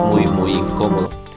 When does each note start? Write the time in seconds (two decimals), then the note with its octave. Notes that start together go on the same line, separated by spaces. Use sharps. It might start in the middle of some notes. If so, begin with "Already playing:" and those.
Already playing: F2 D#3 F3 G3
0.13 F2 D#3 G3
0.91 G3